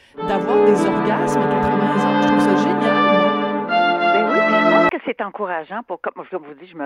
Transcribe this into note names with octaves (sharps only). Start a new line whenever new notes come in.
D3 G#3 B3 D4 A4
G#4
E4
C5
D5
F3 A3 D4 F5
F5
E5